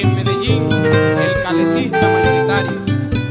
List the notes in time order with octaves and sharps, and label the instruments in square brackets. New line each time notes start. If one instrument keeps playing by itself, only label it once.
[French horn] D#3
[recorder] A#4
C#5
[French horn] E3 [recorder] E4
[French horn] A4 [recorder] G5